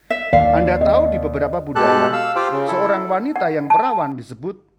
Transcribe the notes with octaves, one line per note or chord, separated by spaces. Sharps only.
E5
D#2 D5 F5
D#5
B2 G#3 G4 A4 A5 F#6
F5 E6
F4 G4 C5 F5 G5
C#3
E4 A4
F#5
A5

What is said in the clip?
Anda tahu di beberapa budaya seorang wanita yang perawan disebut